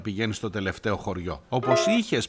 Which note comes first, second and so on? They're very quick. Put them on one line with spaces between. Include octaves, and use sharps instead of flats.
G#4 F4 E5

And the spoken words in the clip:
πηγαίνεις στο τελευταίο χωριό, όπως είχες